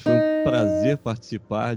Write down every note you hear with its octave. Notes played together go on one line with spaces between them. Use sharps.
D#4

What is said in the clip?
foi um prazer participar